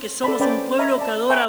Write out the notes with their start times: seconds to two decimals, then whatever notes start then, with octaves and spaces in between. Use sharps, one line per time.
0.24 A4 D5 A5 B5
0.40 C#4 B4 C5 D5 G5 B5
0.79 D#5 E5 A#5 B5
0.98 D5 A5
1.30 E5 G5 G#5 A#5 C#6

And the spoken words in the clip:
que somos un pueblo que adora